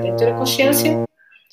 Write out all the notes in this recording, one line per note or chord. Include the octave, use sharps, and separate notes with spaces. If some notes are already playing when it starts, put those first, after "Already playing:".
Already playing: A#2
A#2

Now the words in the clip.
tem de ter a consciência